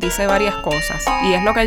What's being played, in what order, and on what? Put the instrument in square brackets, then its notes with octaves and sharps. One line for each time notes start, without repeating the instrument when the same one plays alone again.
[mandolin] E4 A#4 B4 [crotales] F7
[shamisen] C#4 [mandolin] A4
[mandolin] D5 [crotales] A#6 D7 F7
[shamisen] C4 G5 [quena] G#5 [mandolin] B5 D#6 [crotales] C#7